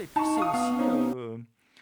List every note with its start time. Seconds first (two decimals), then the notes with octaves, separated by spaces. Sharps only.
0.16 D#4 A5 C#6
0.37 F5 C#6 D#6
0.54 B3 F5
0.78 C4 C#4 D#4